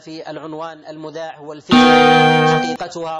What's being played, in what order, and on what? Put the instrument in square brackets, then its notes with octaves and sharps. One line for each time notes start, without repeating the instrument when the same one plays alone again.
[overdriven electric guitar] D#3 [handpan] B3 [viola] G5